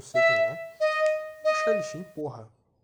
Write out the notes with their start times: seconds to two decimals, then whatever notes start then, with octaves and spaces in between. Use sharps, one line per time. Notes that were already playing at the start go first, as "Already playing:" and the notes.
0.14 E5
0.80 D#5
1.45 D#5